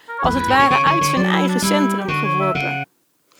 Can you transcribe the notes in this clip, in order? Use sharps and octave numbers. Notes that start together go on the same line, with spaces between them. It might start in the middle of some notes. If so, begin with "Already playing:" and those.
A#4
C#5
E2 B4
E2 B4
G2
A#2 C#5
C#3
D3
D3
C#5
F#3 D5
E4
D4
G3 E4
G4
D3 F#4
C#5
E5
C#3 F#5